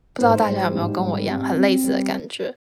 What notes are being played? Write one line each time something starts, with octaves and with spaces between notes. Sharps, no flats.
G#2 C5
G3
G#2
G3
C4
C4
G3